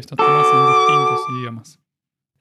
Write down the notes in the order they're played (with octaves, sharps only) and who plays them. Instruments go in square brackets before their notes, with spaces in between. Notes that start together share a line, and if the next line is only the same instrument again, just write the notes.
[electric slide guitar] F#4 A4 [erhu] D6